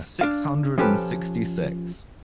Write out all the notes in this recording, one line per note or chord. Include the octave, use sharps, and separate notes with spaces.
D4 F5
F3 C#4 G4 A4 B4